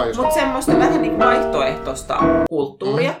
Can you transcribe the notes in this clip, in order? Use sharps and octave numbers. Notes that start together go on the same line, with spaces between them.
D#5 A#5
D#3 E3 F4 F#4 B4
A#3 G4 E5 E6 F#6
A#1 E2 E4 C#6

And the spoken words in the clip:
mutta semmoista mm. vähän niin kuin vaihtoehtoista kulttuuria.